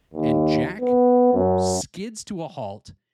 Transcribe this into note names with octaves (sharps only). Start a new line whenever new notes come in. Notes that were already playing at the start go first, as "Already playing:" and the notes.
D#2
B3
F#2